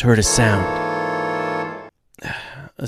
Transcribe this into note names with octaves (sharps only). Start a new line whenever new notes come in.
G#2 E3 A#3 F4 A4 C#5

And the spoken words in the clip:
heard a sound. A